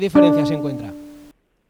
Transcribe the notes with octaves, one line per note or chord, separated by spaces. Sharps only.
D4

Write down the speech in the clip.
diferencia se encuentra?